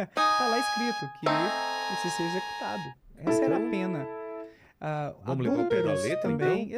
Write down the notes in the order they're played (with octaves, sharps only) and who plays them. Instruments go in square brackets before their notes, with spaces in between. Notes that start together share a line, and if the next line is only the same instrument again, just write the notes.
[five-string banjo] D#4 [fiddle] G#5 [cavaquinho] D#6
[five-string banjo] A3 C4 D#4 [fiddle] G#5 A#5
[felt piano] E4 A4
[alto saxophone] C#4
F4
A#4
C#5
D#5
A#3
F#4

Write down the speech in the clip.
tá lá escrito que precisa ser executado. Essa era a Então, pena. Ah, vamos levar o pé da adúlteros letra, também, então?